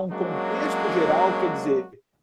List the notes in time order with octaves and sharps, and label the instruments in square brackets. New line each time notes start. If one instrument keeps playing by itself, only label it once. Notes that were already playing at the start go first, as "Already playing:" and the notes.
[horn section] F#3 G#3 A#3 C#4 D4 F#4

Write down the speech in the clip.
um contexto geral, quer dizer,